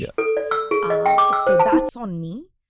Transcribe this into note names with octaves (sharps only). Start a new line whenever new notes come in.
A4
D5
E6
G#4
D#5
G5
D6
E6
C5
A5
D#4